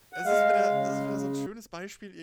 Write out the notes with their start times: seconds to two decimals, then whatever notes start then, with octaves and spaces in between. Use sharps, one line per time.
0.13 F#5
0.25 G#3 F5
0.71 C#3